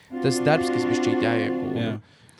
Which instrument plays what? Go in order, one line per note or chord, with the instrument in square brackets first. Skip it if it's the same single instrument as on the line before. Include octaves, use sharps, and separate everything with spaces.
[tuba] C4 [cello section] D4 F4 F#4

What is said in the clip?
tas darbs, kas bija šķiet jāiegūda. Jā.